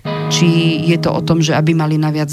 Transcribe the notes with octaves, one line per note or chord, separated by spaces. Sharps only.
D#3 A#3 G#4 D#5 B5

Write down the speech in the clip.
či je to o tom, že aby mali na viac